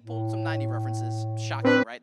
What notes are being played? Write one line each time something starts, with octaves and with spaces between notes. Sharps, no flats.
A2
C4 D4 B4